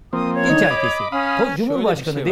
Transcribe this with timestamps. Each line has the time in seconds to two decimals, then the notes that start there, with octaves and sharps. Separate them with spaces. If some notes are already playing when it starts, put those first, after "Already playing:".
0.13 F3 A#3 C4 D#6
0.34 C#5
0.49 D3 D#3 D#4
0.70 D#5 B5 D6
1.12 C#4 F5 B5 D#6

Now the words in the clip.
geç herkesi Cumhurbaşkanı şey var.